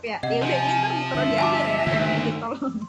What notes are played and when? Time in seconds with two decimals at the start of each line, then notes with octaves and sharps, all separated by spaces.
0.23 C3 D#5 F#5
0.42 F3 G#5
1.15 G2 D3 E5
1.38 G#5 A5 D6
1.87 D2 D3 D#3 A#3